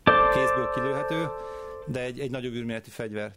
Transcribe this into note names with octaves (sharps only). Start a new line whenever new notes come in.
A4 C5 D5 D6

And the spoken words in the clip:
kézből kilőhető, de egy, egy nagyobb űrméretű fegyver.